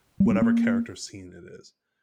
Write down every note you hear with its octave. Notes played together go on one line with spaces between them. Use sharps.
G3
A#3
G3
D4
A#3